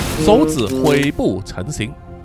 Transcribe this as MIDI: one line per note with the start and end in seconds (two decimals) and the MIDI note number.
0.18 0.50 51
0.69 1.00 48